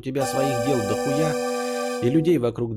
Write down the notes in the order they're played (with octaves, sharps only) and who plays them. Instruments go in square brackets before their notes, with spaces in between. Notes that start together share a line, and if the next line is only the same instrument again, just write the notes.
[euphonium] B3 [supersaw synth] D5 G5 D#7